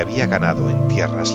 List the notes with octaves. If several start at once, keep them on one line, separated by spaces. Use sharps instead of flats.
F#3
E3
C#3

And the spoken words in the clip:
había ganado en tierras